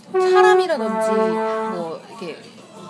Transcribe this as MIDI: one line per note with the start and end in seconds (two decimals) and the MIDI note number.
0.15 0.62 66
0.78 1.78 57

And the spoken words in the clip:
사람이라든지 뭐 이렇게